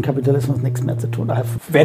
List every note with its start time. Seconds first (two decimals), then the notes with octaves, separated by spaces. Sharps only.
0.04 C#3
0.12 C3
0.20 B2
0.94 A#2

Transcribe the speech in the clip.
Kapitalismus nichts mehr zu tun. Wäre